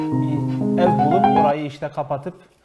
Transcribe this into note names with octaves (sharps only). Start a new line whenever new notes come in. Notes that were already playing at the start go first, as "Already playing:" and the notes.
Already playing: D#3 A#5
C3
C3
G#3
C3 G#5
F#5
G#3 F5
G5
G#5